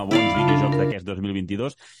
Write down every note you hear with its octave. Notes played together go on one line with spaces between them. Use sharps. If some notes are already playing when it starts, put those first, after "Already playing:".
E4 D5 F5
C#3 F4 A5
C#4 D4 A4
A#4